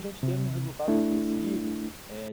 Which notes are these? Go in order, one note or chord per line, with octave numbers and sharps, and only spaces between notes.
C3
A3 D4 E4